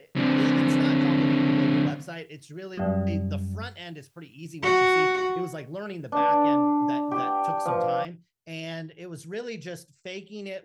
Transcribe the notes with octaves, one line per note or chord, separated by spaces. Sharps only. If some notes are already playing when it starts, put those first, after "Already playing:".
D3 C4
F#2 G3
F#4
D4
G4
F3